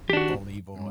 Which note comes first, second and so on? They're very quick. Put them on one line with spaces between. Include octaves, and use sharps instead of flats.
G4 D4 F#4